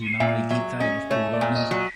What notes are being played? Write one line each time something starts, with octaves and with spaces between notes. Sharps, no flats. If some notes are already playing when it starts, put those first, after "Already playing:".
A#2 E5
F#3 E5
C#4 D#5
A3 C#5
D5
A#2
D#5
F#3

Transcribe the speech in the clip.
y una mariquita y los pulgones